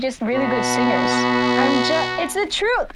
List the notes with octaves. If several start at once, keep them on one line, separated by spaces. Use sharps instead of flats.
B2 B3 F#4 A5